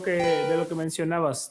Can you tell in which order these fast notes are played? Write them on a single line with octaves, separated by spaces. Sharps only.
G5 B4 A#4